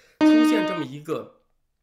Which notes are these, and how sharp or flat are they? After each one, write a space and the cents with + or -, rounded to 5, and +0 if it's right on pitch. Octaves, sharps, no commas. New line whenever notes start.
D#4 -20